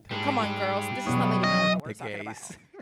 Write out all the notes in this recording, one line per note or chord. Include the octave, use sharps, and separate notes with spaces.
G#2 G3 D4
E2 B2 F#3 B3 C#5 D#6
F#3 C#4 D#5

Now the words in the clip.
Come on, girls. This is not Lady Gaga we're talking about.